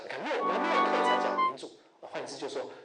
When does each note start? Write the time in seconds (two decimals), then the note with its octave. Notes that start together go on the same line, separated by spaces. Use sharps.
0.39 G3 B3 D4 F#4 C#6
0.71 C#6
1.04 B5
1.36 C6